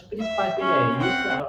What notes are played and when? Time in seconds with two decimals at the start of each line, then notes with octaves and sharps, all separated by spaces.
0.19 E5
0.58 C#4
0.96 C4 F#5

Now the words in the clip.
os principais dele é isso, a